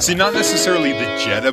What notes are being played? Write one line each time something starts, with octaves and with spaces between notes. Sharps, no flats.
A#4
C#4 E4 G#4
D#4
C#4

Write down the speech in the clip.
See, life. not necessarily the Jetta,